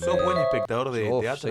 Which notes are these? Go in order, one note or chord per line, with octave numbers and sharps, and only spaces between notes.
C5
C#5
D#6
C#6
E5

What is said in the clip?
¿Sos buen espectador de teatro?